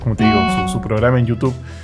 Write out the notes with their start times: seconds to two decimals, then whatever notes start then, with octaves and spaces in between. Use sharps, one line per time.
0.19 A3 F#4
0.48 F#3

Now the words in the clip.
como te digo, su, su programa en YouTube